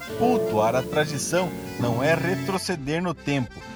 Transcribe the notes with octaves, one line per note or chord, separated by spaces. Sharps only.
A2 A3 D4
B1 F3
F#2
C3 G3 C#4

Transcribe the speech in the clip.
Cultuar a tradição não é retroceder no tempo,